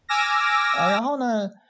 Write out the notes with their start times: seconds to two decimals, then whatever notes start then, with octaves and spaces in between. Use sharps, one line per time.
0.09 G#5 D6 E6 F6 A#6